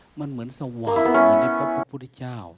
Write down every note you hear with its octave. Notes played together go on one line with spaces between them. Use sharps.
A#3
E4
B3
C#4